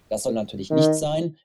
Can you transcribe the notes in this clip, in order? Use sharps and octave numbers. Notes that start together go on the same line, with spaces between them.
D#3